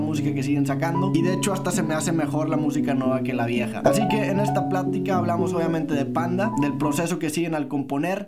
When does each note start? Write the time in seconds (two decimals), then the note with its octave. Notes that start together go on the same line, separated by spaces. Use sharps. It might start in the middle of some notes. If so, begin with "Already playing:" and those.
Already playing: A2
0.16 C#3
0.42 C#3
0.68 C#3
0.94 C#3 B5
1.21 A3
1.46 C#3
1.74 A3
2.00 C#3
2.25 C#3
2.52 B3
2.78 B2
3.04 B2
3.30 C#4
3.56 A3
3.83 C#3 C#5
3.93 E5
4.01 F#5
4.09 C#3 A5
4.35 C#3
4.48 F#5
4.61 C#3
4.87 F#3
5.13 A2
5.39 F#3
5.65 C#4
5.92 B2
6.17 B2
6.43 A3 B5
6.52 A5
6.60 B5
6.70 C#3
6.83 B5